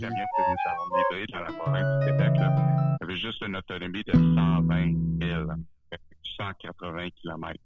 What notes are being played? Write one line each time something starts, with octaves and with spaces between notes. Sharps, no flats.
F#5
C#5 A5 A#5
G5 G#5
C#6
C5 C#5 A#5 C6
E4
C#3
F#6
D#5
E3
G5
E3
E6
D2 E3 B3